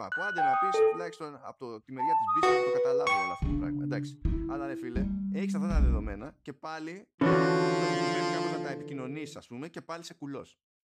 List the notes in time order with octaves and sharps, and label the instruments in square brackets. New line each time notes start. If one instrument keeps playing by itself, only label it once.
[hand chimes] F#6
G5
D#6
A4
[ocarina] A5
D#6
[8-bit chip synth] F#4 [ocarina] B4
[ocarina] G5 [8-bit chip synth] C#6
[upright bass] C#3 D4
E4
G3
E1 B1
[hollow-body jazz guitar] D3 C#4 [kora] E3 D4 F#4 [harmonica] F3